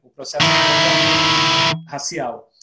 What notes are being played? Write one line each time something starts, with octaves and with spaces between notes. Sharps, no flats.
D#3 E4